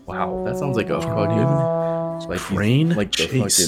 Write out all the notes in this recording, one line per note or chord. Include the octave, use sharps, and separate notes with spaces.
F#3
E3